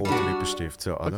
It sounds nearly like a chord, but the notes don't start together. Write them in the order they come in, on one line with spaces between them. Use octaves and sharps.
G3 D4 F#4